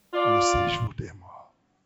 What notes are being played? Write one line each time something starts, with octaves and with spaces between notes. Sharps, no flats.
F4 D5